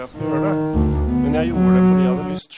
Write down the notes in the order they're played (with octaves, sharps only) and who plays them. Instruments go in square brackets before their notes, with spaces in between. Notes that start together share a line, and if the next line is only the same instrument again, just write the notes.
[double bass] D#3
D2
B3
F#3